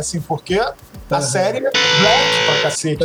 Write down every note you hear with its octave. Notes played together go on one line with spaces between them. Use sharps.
A4 B4